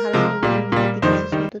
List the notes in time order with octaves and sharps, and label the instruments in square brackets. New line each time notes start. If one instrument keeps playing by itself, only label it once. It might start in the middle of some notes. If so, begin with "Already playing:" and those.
Already playing: [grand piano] A#4
C3 F3 G#3
A#2 G3
A#2 G3
F2 D#3 G3 C5
D#3 G3